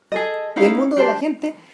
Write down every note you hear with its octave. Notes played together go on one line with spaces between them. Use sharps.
G#4 A4 D#5
C#4 D#4 E4 F5
D4 G4 C5 A5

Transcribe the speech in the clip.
El mundo de la gente